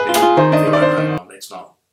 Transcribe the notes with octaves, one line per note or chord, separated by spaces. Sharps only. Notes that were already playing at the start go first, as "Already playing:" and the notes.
Already playing: G#4 B4
F4
G#4
F4
D#3 C5
D4 D#5
D#3
D5
D4 C5
D#3